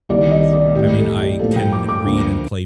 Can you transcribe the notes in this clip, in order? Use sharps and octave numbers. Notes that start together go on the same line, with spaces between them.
C2 C3 D#3 G3 A#3 D5
D#5
D5
A2 A3 G4
A4
G4
A2 F3 A#3 A4
G5
D6
D6
D2 D3 F3 A#3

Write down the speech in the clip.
Hmm. I mean, I can read and play